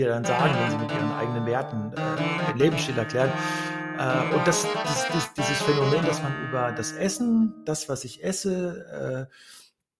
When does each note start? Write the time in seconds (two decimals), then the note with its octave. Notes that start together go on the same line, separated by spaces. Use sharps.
0.24 F3 G3
0.39 E3 F#3
0.53 F3 G3
0.67 D3
0.79 D3
0.89 D3 E3
0.99 D3
1.96 D#3
2.17 D3 E3
2.38 D#3 F3
2.60 D#3
2.71 D3 E3
2.81 D#3
3.20 E3
3.24 D#3 F3
4.09 D3 E3
4.31 F3 G3
4.52 F#3 G#3
4.64 G#3 A#3
4.74 G3 A3
4.84 A3 B3
4.95 A#3 C4
5.09 A3 B3
5.38 G3 A3
5.60 F#3 G#3
5.81 F#3 G#3
5.91 E3 F#3
6.02 D3 E3
6.14 D#3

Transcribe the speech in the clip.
ja dann sagen, wenn sie mit ihren eigenen Werten äh, ihren Lebensstil erklären. Äh, und das, dieses, dieses, dieses Phänomen, dass man über das Essen, das, was ich esse, äh,